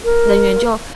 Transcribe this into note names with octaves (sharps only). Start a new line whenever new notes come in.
A#4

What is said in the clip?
人员就